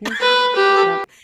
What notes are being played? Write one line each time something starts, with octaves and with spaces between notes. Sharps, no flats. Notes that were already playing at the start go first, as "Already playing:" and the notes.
B4
G4